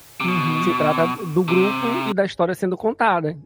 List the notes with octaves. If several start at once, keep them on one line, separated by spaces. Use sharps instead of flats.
C3
B2
C3